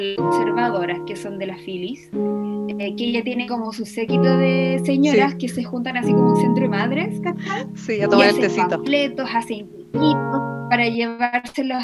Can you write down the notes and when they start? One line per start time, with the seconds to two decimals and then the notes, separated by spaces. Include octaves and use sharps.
0.18 D#3 C#4 F4 A#4
2.13 G#3 C#4 G#4
4.08 F3 C#4 G#4
6.03 C#3 F3 G#3 D#4 G#4
7.98 D#3 A#3 F4 G#4
9.94 C#3 A#3 C#4 A#4